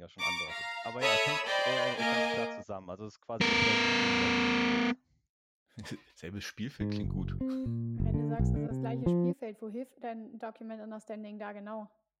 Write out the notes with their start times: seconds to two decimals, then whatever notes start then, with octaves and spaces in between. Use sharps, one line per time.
0.19 A#5 C#6 D6
0.49 F5 A#5
1.01 A4 C#5 E5 B5 D#6 E6
1.46 C5 D5 D#5 G5 B5
1.97 A#3 A#4 D#5 G#5 D6
3.41 B3 A#4
6.81 G#2
7.04 F#1
7.41 C4
7.66 A#2
8.00 F#1
8.14 D3
8.39 B1
8.56 D3
8.70 C3
9.06 F3